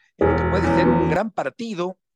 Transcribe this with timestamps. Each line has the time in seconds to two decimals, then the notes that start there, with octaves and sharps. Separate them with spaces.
0.21 E1 G#4
0.43 F#4
0.63 E2 C#4
0.85 B3
1.00 F#4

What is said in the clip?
en lo que puede ser un gran partido,